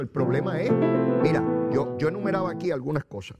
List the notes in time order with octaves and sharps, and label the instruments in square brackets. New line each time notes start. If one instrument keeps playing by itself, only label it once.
[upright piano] C3 F3 G3
C3 F3 A3
E4
C4
B3
A2 E3 A3
B3
B2
A2 E3